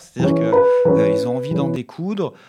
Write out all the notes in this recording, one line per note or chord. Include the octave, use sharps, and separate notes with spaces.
E3 C#4
B4
E3 C#4 B4
E3 C#4